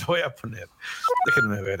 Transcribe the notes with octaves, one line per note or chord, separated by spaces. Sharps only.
E6
B4
B5
F#5
F6